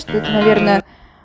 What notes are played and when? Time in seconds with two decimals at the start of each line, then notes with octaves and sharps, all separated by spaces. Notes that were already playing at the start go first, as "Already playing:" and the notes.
0.09 D#2
0.25 D3
0.41 D#2 F4
0.56 F3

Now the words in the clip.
что это, наверное,